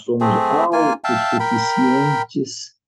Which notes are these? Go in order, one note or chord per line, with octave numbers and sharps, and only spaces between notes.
A3 C4 G#4
A#3 F4 G#5
E5 F5 G5 A5
A#4 G5 B5